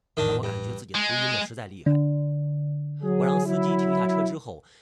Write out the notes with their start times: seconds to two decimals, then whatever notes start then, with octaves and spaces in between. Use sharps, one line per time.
0.17 A1 F2 D#3 D4
0.43 G2
0.95 G#3
1.86 D3
3.01 F#3 G#4
3.44 F#3 E4